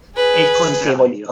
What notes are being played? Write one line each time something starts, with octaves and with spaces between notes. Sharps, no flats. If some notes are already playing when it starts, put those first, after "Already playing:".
G#4 B4